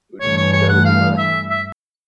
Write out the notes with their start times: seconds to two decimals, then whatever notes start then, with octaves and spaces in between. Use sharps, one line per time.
0.21 G2 E3 A3 C#5
0.37 C#5
0.53 C#5
0.69 F#5
0.85 F5
1.18 E5
1.50 E5